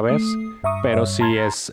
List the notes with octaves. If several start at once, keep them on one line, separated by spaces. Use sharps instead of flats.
A3 D#6 C7
G2 E5 A#5 C#6 D#6
G2 C#5 E5
A5 A#5 C6 F6 G#6 A6